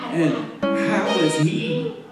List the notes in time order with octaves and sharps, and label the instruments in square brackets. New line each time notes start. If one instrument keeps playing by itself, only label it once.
[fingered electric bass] G3 G#3 [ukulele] C#4 [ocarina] E4
[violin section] A#4 D#5 [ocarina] B4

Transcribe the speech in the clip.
And how is he